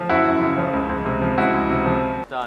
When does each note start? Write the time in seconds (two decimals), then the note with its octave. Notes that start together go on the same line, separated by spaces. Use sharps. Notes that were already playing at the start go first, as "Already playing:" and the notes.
Already playing: F3
0.09 F#2 E4 F#4
0.26 F#2
0.41 C#3
0.58 F3
0.73 C#2
0.89 C#2
1.06 C3
1.22 F3
1.38 C#2 E4 F#4
1.54 C#2
1.70 C3
1.86 F3